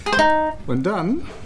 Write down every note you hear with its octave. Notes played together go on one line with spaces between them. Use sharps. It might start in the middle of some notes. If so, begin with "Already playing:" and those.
G#4
C5
D#4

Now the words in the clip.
Und dann